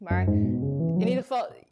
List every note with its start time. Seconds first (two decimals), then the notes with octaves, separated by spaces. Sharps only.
0.11 F#2
0.27 G#2
0.44 B2
0.62 C#3
0.80 E3
0.96 F#3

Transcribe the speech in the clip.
Maar in ieder geval,